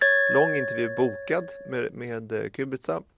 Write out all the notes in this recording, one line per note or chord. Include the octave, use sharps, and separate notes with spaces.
C#5 G#6 A6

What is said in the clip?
lång intervju bokad med, med eh, Kubica